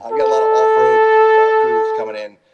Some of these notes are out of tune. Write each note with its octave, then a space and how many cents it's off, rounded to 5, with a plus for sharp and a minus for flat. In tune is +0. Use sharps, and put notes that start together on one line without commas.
A4 -5